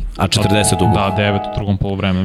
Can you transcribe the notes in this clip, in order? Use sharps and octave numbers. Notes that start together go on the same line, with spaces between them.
E3
E5 G#5
A3
D#5 F#5
G#5
G#2 F#5 A5
E5 G#5
D#4 G#5
D#5 F#5